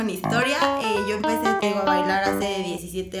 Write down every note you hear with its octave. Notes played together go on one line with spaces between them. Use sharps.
G#1
C5
C#4
A4
B4
D#4
G4
G#3
D4
G2
G3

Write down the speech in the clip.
en historia, eh, yo empecé, te digo, a bailar hace 17